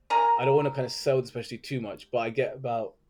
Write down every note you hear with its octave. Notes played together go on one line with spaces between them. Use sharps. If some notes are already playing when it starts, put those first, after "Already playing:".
A#4 G#5 A#5